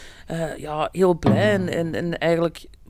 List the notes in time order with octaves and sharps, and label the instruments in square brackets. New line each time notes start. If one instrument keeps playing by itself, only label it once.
[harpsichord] C2 [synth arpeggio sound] A2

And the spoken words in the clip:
Eh, ja, heel blij en, en, en eigenlijk